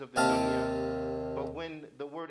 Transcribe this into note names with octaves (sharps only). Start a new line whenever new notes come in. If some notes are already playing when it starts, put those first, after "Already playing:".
D#2 C3 F5 A5